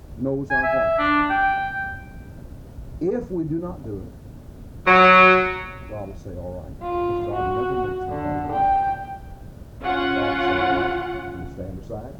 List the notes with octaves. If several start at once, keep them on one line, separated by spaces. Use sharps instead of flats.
G#5
E5
D4
G5
F#3
F4
F#4
D3
G5
C#4 F4 F#5